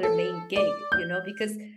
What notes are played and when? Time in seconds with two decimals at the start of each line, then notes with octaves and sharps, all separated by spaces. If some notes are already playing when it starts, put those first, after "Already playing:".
0.03 A4
0.56 D5
0.92 G6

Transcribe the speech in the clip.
their main gig, you know, because